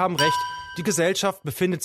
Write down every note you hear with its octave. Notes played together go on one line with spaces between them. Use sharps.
B5 G6 G7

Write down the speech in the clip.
haben recht, die Gesellschaft befindet